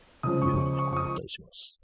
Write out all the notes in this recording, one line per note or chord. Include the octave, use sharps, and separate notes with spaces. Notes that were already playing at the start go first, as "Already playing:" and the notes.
C#2 C#3 F3 D#6
C#6
C#6
C#6
C#6
D#6